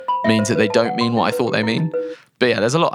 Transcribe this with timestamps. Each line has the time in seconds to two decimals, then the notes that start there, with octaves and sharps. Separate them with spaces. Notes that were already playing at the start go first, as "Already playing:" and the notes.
Already playing: C5
0.08 B5
0.24 E5
0.39 C5
0.56 B4
0.70 A5
0.86 F#5
1.01 C6
1.17 E4
1.32 B4
1.47 G4
1.63 E4
1.78 D#4
1.94 B4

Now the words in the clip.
means that they don't mean what I thought they mean. But yeah, there's a lot.